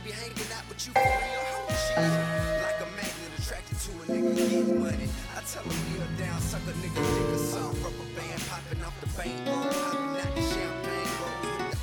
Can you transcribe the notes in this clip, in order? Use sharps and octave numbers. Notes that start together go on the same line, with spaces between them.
C5 G5 C7
D#5
E3
G#3 A#3 C4 F4 C5 E5
G#1 E2
A#2 D3
B2
C#4
D4
C#4
C#5
E4
F#4
G4
A#4
D5
G#4
F#4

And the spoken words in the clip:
be hanging out with you for real? Hold chill. Like a magnet attracted to a nigga getting money. I tell him kneel down, suck a nigga dick or some rubber band popping off the bankroll, hopping out the champagne rolls with the